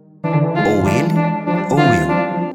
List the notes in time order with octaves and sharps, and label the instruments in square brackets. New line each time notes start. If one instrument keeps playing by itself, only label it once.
[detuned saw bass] E3 [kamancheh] D4
[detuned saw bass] D3
E3
[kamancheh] F4
[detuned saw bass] E3 [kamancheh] D4
[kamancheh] D4
[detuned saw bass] F3 [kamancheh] D4
[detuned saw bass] E3 [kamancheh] F4
[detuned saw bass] F3 [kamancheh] D4
[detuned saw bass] F3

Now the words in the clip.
Ou ele ou eu.